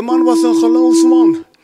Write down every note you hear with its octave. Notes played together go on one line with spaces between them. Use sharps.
E4